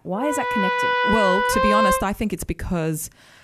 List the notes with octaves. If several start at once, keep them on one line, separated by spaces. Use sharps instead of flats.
B4
C5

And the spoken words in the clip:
Why is that connected? Well, to be honest, I think it's because